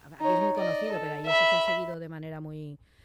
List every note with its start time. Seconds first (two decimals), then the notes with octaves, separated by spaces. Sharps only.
0.20 D#4 C#5
0.56 D5 D#5
0.92 A4
1.26 E5 B5